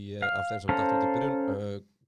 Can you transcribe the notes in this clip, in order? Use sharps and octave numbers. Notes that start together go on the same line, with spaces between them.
F5
C#4 A4 C5 F5 A#5